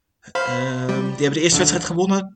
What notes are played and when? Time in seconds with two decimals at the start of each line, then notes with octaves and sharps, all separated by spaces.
0.35 C5 F5 B5
0.89 G3
1.52 D2 D3